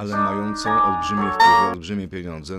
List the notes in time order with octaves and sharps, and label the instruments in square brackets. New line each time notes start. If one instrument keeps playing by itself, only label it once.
[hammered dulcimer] D4 D#4
D5 G#5 A#5
F#3 A4 C#5
[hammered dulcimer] A#3 [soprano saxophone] A#5